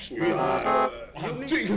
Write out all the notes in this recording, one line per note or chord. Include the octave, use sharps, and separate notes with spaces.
A2
C3 F#3
A3 C4 G#4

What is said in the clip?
iya. Anjing.